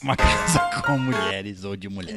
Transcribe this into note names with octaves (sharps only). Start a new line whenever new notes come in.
B1 G#3 C5 A5 D#6
F5 C6
A#5 F6
A3 G#4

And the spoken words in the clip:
Uma casa com mulheres ou de Eu mulheres.